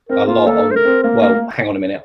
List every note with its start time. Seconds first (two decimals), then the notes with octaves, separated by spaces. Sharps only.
0.09 C4 A#4
0.28 A#3 F4
0.46 A#3 A4
0.66 A3 C5
0.76 A#4
0.85 C4
1.03 A#3 A#4
1.22 A#3 A#4
1.34 A#3